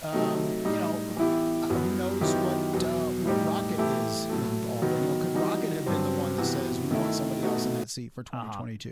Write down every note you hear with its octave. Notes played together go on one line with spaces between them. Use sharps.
C3 F#3 A3 D#4
A2 G3 D#4
E3 B3 E4 G4
F#2 F#3 B3
D#3 F#3 B3 E4 G4
E2 B2 F#3 B3
A2 G3 D#4 G4
E3 A3 E4 G4
A2 F#3 A3
D#3 F#3 B3 F#4
E3 G3 D#4 F#4
G2 F#3 C4
C3 E3 B3 F#4
D#3 A3 E4
B2 A3 D#4 F#4